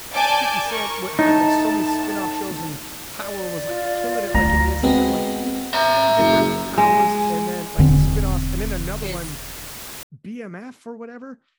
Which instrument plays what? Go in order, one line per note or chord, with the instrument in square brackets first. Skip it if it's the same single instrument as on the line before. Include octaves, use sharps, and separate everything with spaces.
[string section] D5 G#5 A5 D6 G6
A#4 C#6
[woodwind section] A2 A5 [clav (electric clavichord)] D#4
[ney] D5
[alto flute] F4
[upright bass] D2 [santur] A#5
[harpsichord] G#3 B3 C4 F#4
[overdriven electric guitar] E5 A#5
[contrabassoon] F#1
[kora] G#3
[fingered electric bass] E1 E2 D3 C4